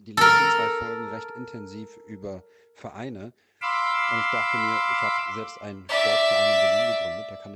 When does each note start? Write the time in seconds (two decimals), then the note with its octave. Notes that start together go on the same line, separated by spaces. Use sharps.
0.17 A4 A#4
3.62 F5 B5 C6 D6 E6
5.89 D5 E5